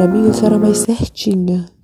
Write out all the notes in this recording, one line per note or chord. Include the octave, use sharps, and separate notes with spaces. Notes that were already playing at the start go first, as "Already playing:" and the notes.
Already playing: F4
C2
A#2
F3
G#3